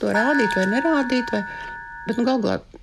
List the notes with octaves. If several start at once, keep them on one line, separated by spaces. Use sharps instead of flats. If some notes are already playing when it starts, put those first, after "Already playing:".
A#5 F#6 G#6 A6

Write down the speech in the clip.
to rādīt vai nerādīt, vai, bet nu, galu galā